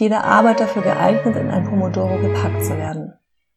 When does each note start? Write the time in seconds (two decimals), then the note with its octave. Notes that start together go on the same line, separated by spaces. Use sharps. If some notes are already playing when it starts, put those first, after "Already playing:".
0.24 A3 A#4 C#5
0.75 D3 C#5 D#5
1.29 G#2 B2 D3
2.00 G2 A#2 E4 G#4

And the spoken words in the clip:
jede Arbeit dafür geeignet, in ein Pomodoro gepackt zu werden.